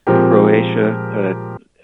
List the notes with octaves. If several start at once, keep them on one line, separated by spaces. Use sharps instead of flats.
A#2 F3 G#3 C4 G4 A#4